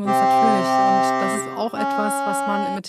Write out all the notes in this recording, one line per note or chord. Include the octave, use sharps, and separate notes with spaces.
C3 C4 G4
C#4